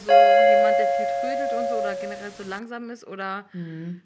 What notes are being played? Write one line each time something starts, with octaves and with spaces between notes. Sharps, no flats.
C#5 F5